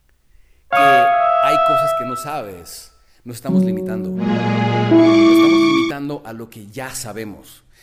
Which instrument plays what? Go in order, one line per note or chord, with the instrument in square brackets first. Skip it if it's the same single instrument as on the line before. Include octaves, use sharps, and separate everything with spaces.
[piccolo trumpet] C#5 [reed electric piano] F5 D#6
[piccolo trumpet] E5
[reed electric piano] F#3
[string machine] A#2 G#3 G#4
[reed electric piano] E4 [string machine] C#6 D6